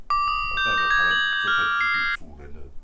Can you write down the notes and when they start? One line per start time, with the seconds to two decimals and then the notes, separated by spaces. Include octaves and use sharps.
0.10 D6
0.28 D#6
0.57 G6
0.78 A#6
0.91 G#6
1.11 F#7
1.33 G6
1.47 F6
1.81 C7
1.94 A#6